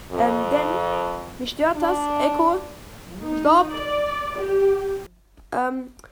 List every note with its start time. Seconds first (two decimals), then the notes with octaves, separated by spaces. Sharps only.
0.11 F2
1.75 D4
3.22 D#4
3.72 D5
4.38 G4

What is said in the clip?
Ähm, denn mich stört das. Echo. Stopp! Ähm,